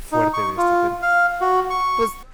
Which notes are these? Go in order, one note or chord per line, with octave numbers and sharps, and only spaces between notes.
D#4
C#6
F4
F5
F#4
C#6